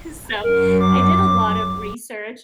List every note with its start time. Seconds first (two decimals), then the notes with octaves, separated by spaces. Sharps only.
0.43 F#2 A#4
0.81 D6